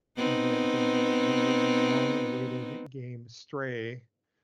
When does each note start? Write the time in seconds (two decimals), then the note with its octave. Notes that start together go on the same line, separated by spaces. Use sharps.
0.18 B3 C4 D#4